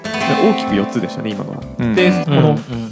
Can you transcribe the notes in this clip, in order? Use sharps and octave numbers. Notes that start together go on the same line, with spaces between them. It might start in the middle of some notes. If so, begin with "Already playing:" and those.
A3
B3
A3 C4
B3 D4